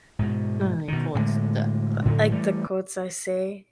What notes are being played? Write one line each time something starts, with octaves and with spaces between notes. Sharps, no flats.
G#2 B2
B2 D#3
A2 D3 G#3
A2 D3 F#3
E3 G3 A3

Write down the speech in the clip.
何？こうつって。Like the quotes I say.